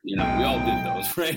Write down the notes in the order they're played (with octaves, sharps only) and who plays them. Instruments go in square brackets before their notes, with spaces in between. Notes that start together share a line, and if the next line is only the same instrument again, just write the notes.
[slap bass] B1 A2 [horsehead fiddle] G#3 G5